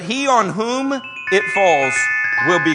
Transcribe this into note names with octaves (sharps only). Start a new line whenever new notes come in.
C6 E6
C6 F#6
F#7
E7
D#7
C6 D#6 F#6 A6 C#7
C7 D#7
C#7 E7
C#7 E7
G#5 D#6 F#6 C7 D#7
A6 C#7
A6
G#6
A6
G#5 C6 D#6 F#6 G#6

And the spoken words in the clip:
he on whom it falls will be